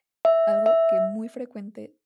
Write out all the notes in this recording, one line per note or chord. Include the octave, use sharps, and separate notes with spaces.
E5
E5